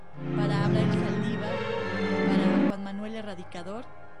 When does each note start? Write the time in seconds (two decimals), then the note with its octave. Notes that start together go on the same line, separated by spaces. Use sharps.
0.12 D3 F3 C4
0.46 A2 C3 F3 G#3
1.04 A#6
1.34 A4 A#4 C5 C#5 A5 A#5
1.72 G2 F#3 G3 A4 A6 C7
2.15 F3 G3 G#3 B3 C#4 D4